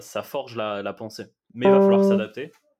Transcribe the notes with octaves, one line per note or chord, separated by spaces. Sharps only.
G3